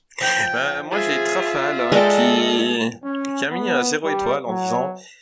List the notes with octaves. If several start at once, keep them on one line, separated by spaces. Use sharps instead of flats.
F3 G5
F4 G#4 E5
G#3 A4 A#4 D5 D#5 G5
C#4
B3
G3
F#3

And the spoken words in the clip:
Ben, moi, j'ai Trafal hein, qui qui a mis un zéro étoile en disant